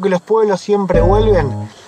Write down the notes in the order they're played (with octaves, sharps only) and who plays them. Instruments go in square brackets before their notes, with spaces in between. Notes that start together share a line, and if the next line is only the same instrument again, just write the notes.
[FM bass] F#1 [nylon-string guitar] G#2 D5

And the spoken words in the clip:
que los pueblos siempre vuelven?